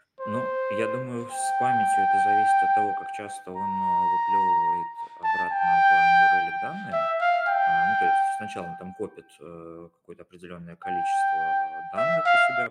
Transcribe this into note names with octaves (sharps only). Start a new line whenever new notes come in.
C5
G5
A#5
A5
G5
E5
F5
G5
G5
E5
F5